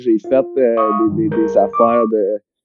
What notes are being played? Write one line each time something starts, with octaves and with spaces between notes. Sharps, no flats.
F4
E5 F5 C#6 D#6
G2 D3 D#3 F3
C#2 G3 G#4 A#4 G6
C#6 D6